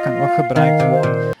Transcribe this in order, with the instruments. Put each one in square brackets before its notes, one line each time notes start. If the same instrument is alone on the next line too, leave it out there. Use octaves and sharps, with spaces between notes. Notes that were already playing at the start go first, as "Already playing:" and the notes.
Already playing: [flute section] F4 D#5
F5
[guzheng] D#3 [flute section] F5
[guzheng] C3
[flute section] C5
[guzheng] A#2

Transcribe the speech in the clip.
kan ook gebruik word